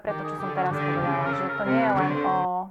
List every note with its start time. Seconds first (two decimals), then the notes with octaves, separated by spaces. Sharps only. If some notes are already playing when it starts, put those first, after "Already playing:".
0.09 D#3 G4
0.24 G#4
0.39 D3 G4
0.56 C#4
0.65 F#4
0.71 D3 G4
1.02 C#3
1.25 A#4
1.33 A4
1.49 A#4
1.64 C3 A#4
1.80 B4
1.96 D3 C#5
2.11 C5